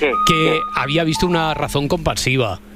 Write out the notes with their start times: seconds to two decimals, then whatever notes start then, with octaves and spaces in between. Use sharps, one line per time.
0.12 D#6
1.15 A5
1.32 A5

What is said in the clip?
que había visto una razón compasiva